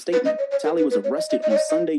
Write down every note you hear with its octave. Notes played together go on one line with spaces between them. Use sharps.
B4
D#5
C#5
C#5
A#4
B4
B4
C#5
D#5
D#5
D#5
C#5
D#5
D#5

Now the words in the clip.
statement. Talley was arrested on Sunday,